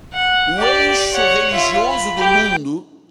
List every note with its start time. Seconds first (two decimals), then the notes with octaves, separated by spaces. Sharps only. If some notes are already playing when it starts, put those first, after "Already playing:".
0.13 F#5
0.57 G4 D5
1.13 C#5 F#5
1.53 F4 E5
1.86 B5
2.18 G4 G5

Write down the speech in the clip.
o eixo religioso do mundo